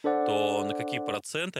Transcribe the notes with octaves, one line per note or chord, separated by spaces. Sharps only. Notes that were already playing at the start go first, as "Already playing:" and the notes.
D4 A4 C5 D5 F#5